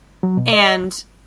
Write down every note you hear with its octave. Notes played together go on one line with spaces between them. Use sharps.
F#3
B2
D#5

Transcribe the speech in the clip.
And